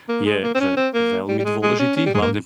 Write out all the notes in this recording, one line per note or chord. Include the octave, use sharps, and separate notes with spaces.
A#3
G#3
A#3
C4
C#4
C4
A#3
G3
G3
G#3
G#3
C#4
C#4
G3
G#3
A#3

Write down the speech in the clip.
je že veľmi dôležitý, hlavne mm.